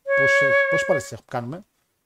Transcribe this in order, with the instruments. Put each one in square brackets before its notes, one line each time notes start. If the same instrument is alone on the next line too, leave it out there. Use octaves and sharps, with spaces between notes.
[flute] C#5